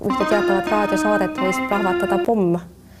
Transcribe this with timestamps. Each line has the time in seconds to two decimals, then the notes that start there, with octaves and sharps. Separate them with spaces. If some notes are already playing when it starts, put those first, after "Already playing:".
0.10 C4
0.20 D#4
0.31 F4
0.67 D#4
1.38 C4
1.72 F4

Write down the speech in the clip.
ühte teatavat raadiosaadet võis plahvatada pomm,